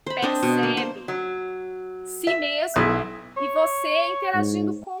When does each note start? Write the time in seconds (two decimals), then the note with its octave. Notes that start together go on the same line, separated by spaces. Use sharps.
0.07 C5 B5
0.22 C4 D4 D#5
0.43 B2
0.63 A#3
0.77 C5
1.08 F#3
2.27 E5
2.76 B1 B3 E4 G#4
3.37 C#5
4.35 G#2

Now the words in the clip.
percebe si mesmo e você interagindo com